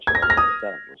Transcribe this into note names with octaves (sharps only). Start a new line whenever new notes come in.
G#6
A#6
F6
A#6
D#6